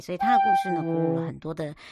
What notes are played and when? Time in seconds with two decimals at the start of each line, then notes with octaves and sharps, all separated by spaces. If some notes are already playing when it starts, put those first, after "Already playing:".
0.20 G5
0.70 E3